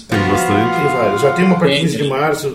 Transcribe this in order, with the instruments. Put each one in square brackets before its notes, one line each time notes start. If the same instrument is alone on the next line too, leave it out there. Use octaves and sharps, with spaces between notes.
[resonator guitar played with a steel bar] F3 B3 [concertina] F4 F#5 [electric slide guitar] F#4 [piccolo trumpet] F5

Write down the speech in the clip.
Tem bastante. Tem vários. Já tem uma para Tem, 15 de março.